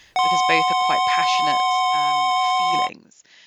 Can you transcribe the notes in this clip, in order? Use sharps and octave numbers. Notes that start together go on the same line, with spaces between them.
F#5 C6